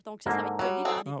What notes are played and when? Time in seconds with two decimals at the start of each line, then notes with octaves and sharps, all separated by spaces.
0.26 G#2 D3 A#3
0.59 F#3 G3
0.85 C4 G#4 A4